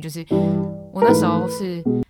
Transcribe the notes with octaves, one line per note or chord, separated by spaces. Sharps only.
G2 E3 G3
A#4
G#2 E3 A3 B4
B2 G#3